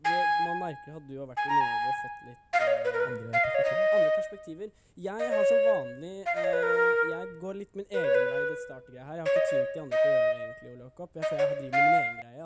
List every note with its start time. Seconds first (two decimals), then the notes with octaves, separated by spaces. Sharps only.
0.05 G#5
1.37 G#5
1.49 A#5
1.61 G#5
2.53 F5
2.60 D#5
2.67 C#5
2.85 B4
2.94 A#4
3.00 B4
3.33 F5
3.44 D#5
3.54 C#5
3.64 D#5
5.19 D#5
5.31 C#5
6.26 F5
6.35 D#5
6.44 C#5
6.53 B4
6.63 A#4
7.94 B4
8.04 C#5
8.14 B4
9.26 C#5
9.36 D#5
9.47 C#5
9.91 D#5
11.22 D#5
11.39 C#5
11.73 F5